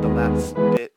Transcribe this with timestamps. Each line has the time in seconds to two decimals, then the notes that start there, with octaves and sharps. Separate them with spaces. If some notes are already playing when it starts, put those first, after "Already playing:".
Already playing: D#2 D#3 G#3 B3
0.55 E3 G#3 B3 B4